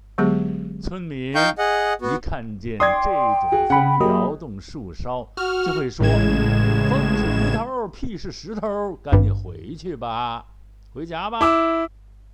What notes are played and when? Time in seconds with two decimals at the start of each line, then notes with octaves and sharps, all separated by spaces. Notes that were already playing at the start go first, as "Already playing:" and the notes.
0.18 D3 F#3 G#3 B3 G4 G#4
1.35 D#4 F5 G5 C#6 G6
1.58 G#4 D#5 F#5
2.02 B3 F#4
2.80 D5 G5 C6 D#6 G#6
3.52 F#4 G#4
3.70 C#3 F#5 B5
4.00 F#3 A#3 G4 G#4 D#5 B5
5.37 F#4 F6
6.00 A1 A2 C#3 G#3 G#6 E7
9.12 G#1 G2
11.41 E4 D6 E6